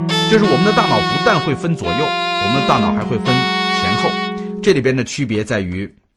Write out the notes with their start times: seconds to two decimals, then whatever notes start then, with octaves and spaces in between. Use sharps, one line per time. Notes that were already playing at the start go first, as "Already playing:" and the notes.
Already playing: E3 F#3
0.09 A4
0.44 F#4
1.15 F3 G3
1.85 F4
2.55 G3 A3
2.78 G#3 A#3
3.01 F#3 G#3
3.25 F#4